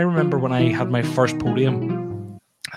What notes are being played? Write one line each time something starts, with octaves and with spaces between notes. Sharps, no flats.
F3 F#3 F4
B2
B2 E3 E4
F#3
B2 D#3 D#4
B2 D#3 D#4
B2 G#3 G#4
B2 F#3 F#4
E4
F3 G3 F4
G#2